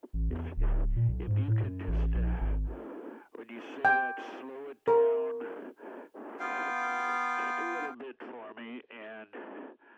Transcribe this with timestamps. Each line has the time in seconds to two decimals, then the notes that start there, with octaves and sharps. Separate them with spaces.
0.13 A1
0.30 E2
0.56 D1
0.96 A#2
1.08 B1
1.27 G#2
1.48 A2
1.63 F#2
1.87 A1
2.15 A#1
2.41 G#1
3.85 G5
4.88 A#4
6.40 B3 F4 F5 G5